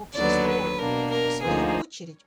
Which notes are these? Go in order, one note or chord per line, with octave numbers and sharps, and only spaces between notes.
D#2 D3 F#3 B3 D5
B4
B2 A#3 D4 A#4
A#4
D2 D3 F3 A#3 D#4 G#4